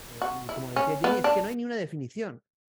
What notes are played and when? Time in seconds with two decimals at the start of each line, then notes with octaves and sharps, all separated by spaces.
0.22 F#4
0.49 E4
0.76 C#4
1.04 B3
1.24 D4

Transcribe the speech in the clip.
Eh, y como decía Jenny, es que no hay ni una definición.